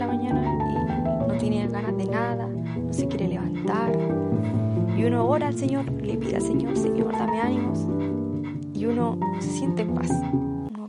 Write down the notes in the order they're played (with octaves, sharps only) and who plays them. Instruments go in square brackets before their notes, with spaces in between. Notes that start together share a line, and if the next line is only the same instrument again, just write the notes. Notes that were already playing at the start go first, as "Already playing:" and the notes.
Already playing: [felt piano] G2
A#3 G5
D2 G5
A#5
A3
A5
E2 A5
G5
E2
E5
A#2 C#5
A#2
A#3
G3
A#2 D5
A#2
E3
E2
C#3 C#5
F3
D3
G3
E3 A#4
G2 G4
A2
A2
F3 F4
A3 E4
A#2 F4
A#2
C#3
C#2
A#3 A4
G4
G3
E4
C#3 F4
G4
A3
A4
A3 A#4
A5
A3
A#5
G2
E3
G2
A#3
D3
D3
G2
F3
G3 A#5
D3
F3
E2
C#3 G5
C#3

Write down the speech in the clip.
la mañana y no tiene ganas de nada, no se quiere levantar. Y uno ora al Señor, le pide al Señor, Señor, dame ánimos. Y uno se siente en paz, uno